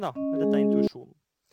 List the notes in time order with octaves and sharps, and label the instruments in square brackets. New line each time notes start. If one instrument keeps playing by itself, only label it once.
[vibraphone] C#4 D#5
G#4
G#3
F4